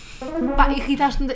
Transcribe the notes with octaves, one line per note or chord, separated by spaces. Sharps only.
C4
D#4
E4
B3
C#4